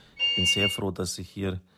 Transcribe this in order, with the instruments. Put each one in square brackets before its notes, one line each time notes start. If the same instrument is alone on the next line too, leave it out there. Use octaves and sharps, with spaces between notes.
[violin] C#7 F7